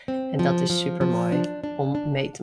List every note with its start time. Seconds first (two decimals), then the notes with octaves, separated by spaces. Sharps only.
0.08 C4
0.39 F3
0.70 F3
1.01 F3
1.32 D4
1.64 D4
1.95 D4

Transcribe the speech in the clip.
en dat is super mooi om mee te